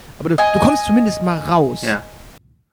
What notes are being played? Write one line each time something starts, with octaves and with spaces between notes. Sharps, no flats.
D#5 G#5